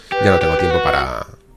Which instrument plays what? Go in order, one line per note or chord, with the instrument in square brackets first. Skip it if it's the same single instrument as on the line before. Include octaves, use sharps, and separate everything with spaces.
[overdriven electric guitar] G4 [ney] B4
[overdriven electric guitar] G4
G4
F#4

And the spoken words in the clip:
ya no tengo tiempo para,